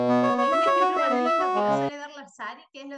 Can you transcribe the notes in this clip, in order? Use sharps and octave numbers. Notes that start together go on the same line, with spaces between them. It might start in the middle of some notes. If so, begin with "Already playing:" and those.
Already playing: B2
B3
C#5
C#5
E5
C#5
F#4
E5
B3
E5
F#4
G#3
C#3